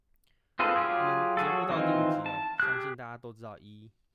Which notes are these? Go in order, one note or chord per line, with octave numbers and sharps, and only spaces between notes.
C4 F4 G#4 A4 B4
F#3 F4 G4 G#4
F#3 F#4 G#4 A4
D#3 E3 C4 D#4 F4
A5
G4 G#4 F#6